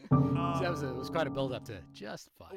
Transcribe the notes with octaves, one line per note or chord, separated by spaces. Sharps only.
F1 C#3 D6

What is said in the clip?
was a, it was quite a build up to just fine.